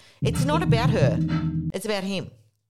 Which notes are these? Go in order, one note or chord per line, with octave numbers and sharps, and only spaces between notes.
E1
E1
D#3
E1
E1
E1
D#3
D#3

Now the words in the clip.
It's not about her. It's about him.